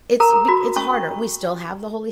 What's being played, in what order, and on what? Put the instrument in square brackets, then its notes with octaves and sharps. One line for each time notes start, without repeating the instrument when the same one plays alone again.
[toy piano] A#4 A#5
F#4 B5
C#4 C#6